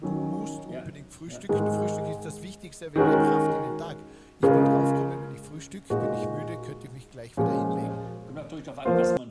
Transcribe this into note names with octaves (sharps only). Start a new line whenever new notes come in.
D#3 F#3 C#4
G#2 D#3 G#3
D#3 G#3 C#4 F#4 A#4
C#3 G#3 C#4 F4 A#4
A#2 G#3 D#4 F#4
A#2 F3 G#3 C#4 F#4
F3 A#3 F4 C5